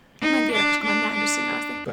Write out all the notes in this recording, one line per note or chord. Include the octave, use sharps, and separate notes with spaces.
D#4
D4
D4
D4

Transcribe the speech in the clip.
Mä en tiedä, koska mä en nähnyt sinne asti.